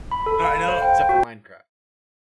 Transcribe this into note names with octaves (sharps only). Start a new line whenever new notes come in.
B5
A4
F5
C5
G5
F#4